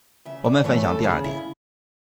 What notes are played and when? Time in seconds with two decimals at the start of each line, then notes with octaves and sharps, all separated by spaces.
0.25 C#3 E5
0.44 D5
0.64 E3 A3 C#5
0.84 A4
1.04 C#3 G#4
1.24 E4